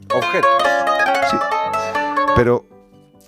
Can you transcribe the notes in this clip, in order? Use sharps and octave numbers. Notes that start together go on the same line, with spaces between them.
C#5
F4 C5
C#5
D#5
C#4 D5
D#5
G#5
C#4 G5
F#5
F5
E5
D5
A4 D#5
E5
D4 D5
C#5
C#5